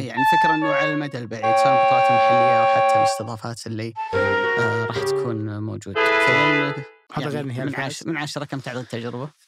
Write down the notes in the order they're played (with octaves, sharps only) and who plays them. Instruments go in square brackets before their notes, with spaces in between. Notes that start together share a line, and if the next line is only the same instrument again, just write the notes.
[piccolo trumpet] A5
C#5
[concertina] C#5 G5
[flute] A5
[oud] G2 C4 [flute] A#4
[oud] F#4
C#3 G4
[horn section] E4 G#4 A4 B4